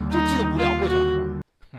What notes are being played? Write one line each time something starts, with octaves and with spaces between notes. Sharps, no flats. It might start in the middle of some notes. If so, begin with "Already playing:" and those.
Already playing: D#2 D3 G3
D#4
F4
F#4